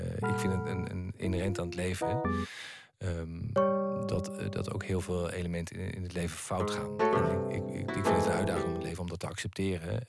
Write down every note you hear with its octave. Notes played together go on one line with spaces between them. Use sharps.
A#2 G3 A4 F#5 B5 F6
E4
F4
E4 B4 D#5 F#5 A#5
F2 G3 B3 G#4 D6 A6
G3 C#5 C#6
G#2
A3 F#4 A4 C#5
G2 C3
E4 F#4
G#2 E3 A3
G3